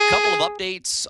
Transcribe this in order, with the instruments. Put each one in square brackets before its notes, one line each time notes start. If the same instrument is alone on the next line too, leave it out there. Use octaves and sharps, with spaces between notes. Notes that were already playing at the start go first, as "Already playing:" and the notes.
Already playing: [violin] G#4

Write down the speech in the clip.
couple of updates